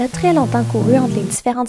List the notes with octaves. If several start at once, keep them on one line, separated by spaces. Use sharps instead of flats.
E3
A#2
D#3 G3 A#3
C3